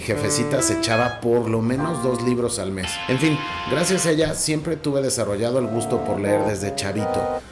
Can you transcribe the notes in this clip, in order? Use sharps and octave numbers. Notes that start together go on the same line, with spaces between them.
D3
E4
G#5
A#3 F4 G4
F4 A4
F2 D3 A#3 E5
D#3 F3 G#3 D#4
C#3
B3 C4 A#4 B4 D#5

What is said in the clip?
jefecita se echaba por lo menos dos libros al mes. En fin, gracias a ella siempre tuve desarrollado el gusto por leer desde chavito